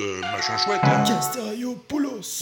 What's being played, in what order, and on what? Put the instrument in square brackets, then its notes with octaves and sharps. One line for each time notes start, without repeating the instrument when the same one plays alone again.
[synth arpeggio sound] F5 [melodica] D6
[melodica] F#4 A4 F#5 [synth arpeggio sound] A#6
[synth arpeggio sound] C#3 G#3 B4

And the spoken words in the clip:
euh, machin chouette, là. Casteriopoulos.